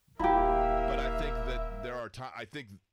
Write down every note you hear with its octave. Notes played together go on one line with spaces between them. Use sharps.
D#1 A#3 E4 G4 E5 F5 A#5 B5